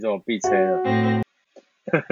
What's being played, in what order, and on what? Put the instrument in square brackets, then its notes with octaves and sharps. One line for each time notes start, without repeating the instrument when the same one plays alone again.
[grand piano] F#4
[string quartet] A2 C4 A#6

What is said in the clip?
这种必车了。